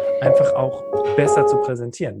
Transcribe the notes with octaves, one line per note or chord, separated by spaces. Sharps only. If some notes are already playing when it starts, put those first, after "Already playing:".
Already playing: C#5
C#5
G#4
G#4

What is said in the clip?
einfach auch besser zu präsentieren.